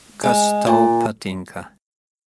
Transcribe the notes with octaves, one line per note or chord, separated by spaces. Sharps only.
G#3
A#2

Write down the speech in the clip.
kas tau patinka.